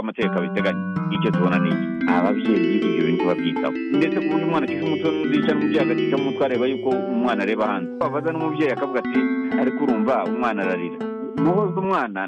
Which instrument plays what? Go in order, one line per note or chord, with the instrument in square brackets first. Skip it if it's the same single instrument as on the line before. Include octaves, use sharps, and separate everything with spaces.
[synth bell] F#3 [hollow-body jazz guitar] G3
[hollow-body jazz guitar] G2 [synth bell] F#3
[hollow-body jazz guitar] D#3 [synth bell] E3
[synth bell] E3
[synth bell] F#3 [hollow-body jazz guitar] C4
[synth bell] G3
[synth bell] B3 [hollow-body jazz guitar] E4
[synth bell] C4
[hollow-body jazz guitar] A3 [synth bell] B3
[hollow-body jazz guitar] A3 [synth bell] E4
[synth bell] E4
F#4
[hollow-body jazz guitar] A3 [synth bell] G4
[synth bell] F#4
[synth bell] D#4 [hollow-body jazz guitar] A4
[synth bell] C4
[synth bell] C4 [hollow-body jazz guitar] A4
[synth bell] E4
[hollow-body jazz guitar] G3 [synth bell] F#4
[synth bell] D#4
E4
[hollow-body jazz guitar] G3 [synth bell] F#4
[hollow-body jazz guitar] G2 [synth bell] E4
[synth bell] G4
F#4
[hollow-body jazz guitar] D#3 [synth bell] G4
[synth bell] B3
A3
[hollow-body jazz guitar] G2 [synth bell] B3
[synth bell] D#4
[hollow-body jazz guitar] D#3 [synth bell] E4
[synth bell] F#4
[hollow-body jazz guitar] A2 [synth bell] G4
[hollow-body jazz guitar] A2 [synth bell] F#4
[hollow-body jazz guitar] G3
B3
B3
C3
F#4
F#4
[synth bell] B3
[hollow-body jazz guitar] A3 [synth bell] C4
[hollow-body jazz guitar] A3 [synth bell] B3
[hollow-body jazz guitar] A3
A3
A3
A3
[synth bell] E3 [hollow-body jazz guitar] A3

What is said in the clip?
amategeko abiteganya. Icyo tubona ni iki? Ababyeyi ibyo bintu babyitaho. Ndetse ku buryo umwana acisha umutwe n'umudirishya n'umubyeyi agacisha mu mutwe areba yuko umwana areba hanze. Babaza n'umubyeyi akavuga ati ariko urumva umwana ararira. Guhoza umwana